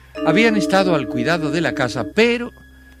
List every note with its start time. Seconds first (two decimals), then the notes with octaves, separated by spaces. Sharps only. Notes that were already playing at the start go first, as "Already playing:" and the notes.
0.15 D4 D#4 A4 D#5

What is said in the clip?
habían estado al cuidado de la casa, pero,